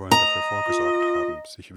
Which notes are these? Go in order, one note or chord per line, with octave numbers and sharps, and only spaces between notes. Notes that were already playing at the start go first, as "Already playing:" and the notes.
D#5 A#5
F4